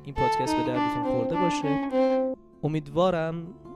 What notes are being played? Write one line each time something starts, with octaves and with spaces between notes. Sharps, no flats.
A4
D#4
D4
C4
D4
C#4
C4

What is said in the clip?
این پادکست به دردتون خورده باشه. امیدوارم